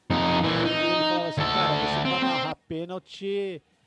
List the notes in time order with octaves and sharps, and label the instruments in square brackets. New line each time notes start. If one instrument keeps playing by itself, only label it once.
[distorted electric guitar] F2 D#4
A#2 E3
D#4
D2 A4
C4
C4